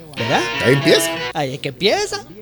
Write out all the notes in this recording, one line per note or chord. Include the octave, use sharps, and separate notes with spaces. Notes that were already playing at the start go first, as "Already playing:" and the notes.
C3 A#4
F4 A#4
C#3
E3
F#4 B4